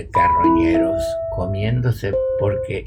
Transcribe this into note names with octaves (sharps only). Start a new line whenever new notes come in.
B5
E4
E5
C5